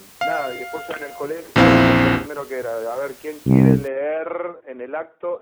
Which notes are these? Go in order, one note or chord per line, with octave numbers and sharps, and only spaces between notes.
F5
A#1 E2 C4 E4 F5
C2